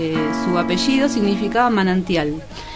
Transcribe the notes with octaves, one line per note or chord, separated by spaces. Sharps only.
A#3 C#4 E4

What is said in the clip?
su apellido significaba manantial.